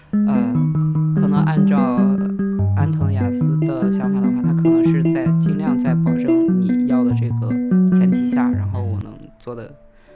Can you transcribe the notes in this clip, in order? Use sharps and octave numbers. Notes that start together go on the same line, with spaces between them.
G#3
B3
D#3
D#3
D#3
G3
D#3
G3
B3
G3
G3
G3
G2
D#3
G2
B3
D#3
E4
G3
G3
B3
E3
E4
E3
E4
E3
G3
B3
E3
B3
E4
F#3
B3
B3
A#2
A#2
B3
F#3
F#3
B3
B3
G2
G2